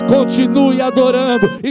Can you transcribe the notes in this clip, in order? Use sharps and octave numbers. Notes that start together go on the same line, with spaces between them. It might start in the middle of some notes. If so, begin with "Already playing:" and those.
Already playing: F#3 A#3 C#4 D#5
C#5
C5